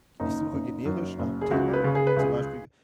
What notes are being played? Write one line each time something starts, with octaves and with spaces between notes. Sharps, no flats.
F#1 D#4
F#1
F#2
F#1
G#4
C#2 F#4
B4
C#3
G#4
B4
C#2 G#4